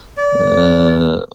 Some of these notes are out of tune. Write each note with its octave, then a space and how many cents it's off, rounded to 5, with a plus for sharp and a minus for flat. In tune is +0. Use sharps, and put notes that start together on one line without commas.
D5 -30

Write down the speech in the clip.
Eh,